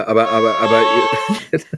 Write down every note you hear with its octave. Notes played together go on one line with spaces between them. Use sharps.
C#5
A4